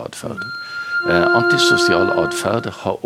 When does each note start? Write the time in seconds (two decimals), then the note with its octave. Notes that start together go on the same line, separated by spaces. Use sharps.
0.37 F6
1.02 F4